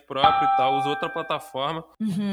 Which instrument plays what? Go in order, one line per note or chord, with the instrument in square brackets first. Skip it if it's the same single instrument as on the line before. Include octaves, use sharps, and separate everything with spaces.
[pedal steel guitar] G5 D6 E6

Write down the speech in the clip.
próprio e tal, uso outra plataforma uhum.